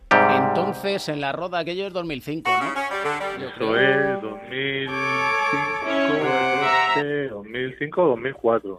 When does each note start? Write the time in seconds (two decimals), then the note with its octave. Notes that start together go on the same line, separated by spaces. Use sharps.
0.11 G#2 C3 G3 G4
2.46 F#4
2.60 C#3
2.75 C#4
2.91 G3
3.04 D3
3.20 G3
3.75 G3
4.90 A4 C#5 D6
5.85 C#4 E4 C#5
6.22 C3 C5 F#5 D6
6.64 E5 A#5